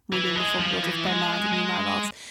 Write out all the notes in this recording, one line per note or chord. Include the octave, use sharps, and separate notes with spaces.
E3
G#3
F3
E3
G#3
G#3